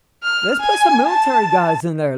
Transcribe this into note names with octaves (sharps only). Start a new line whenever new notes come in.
F6
G#5
A5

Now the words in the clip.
Let's put some military guys in there.